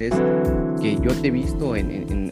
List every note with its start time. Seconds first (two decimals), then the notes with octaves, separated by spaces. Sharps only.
0.11 D3 E3 F#3 C4